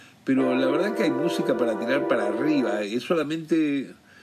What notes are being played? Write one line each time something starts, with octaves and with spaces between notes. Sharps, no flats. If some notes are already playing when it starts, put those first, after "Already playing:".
E4 F4 G4 A#4 B4 D5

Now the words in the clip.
Pero la verdad que hay música para tirar para arriba, es solamente